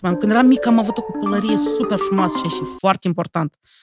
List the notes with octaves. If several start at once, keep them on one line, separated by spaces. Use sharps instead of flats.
D4 C5
C5
A4
A#4
A4 C5
D5
F#4
D#5
A4 F#5
A#5
A4 A5
D4
D6
A#3
D#6
D4
A4
G4 D#6
G4 D6
D#4 C6
C4 C6
F#4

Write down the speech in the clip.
Mai. Când eram mică am avut o copilărie super frumoasă și, și foarte important